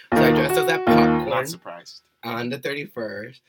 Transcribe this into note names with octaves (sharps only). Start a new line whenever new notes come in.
D#2 D#3 F4
F#4
D#2 D#3 F4